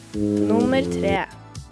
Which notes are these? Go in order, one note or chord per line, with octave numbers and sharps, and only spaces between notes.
G#2
F2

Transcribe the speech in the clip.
Nummer tre.